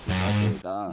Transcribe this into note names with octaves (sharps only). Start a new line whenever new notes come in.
F#2
G#2